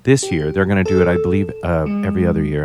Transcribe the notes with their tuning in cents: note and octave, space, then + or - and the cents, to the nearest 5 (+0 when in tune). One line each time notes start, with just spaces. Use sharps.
G4 -15
A4 -5
G#3 -35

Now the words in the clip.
this year. They're going to do it, I believe, uh, every other year,